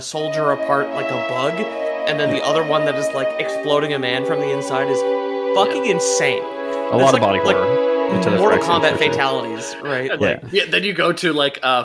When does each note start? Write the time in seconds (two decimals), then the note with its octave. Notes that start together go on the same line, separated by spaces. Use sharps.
0.15 A#3 C#4 E4 D#5
0.55 D#5
0.94 E5
1.72 D#5
3.30 C#4 G4
4.07 B4
6.44 C#4 E4 G#4
7.22 B4
8.01 A#4
8.40 A#4